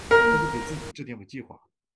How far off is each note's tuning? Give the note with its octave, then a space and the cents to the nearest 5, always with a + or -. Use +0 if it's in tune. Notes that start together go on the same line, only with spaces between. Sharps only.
A#4 +10